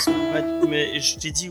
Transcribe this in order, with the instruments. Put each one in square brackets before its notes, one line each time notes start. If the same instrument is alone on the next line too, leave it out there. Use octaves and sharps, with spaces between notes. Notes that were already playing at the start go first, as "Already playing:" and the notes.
[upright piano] E4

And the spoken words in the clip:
mais que tu mais je t'ai dit.